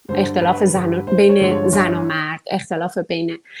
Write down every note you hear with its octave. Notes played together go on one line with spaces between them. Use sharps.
G2 D3 C5
G1 B4
G2 D3
G1 C5
C#5
G2 D3 F3 G#3
C#5
G1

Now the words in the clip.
اختلاف زن بین زن و مرد اختلاف بین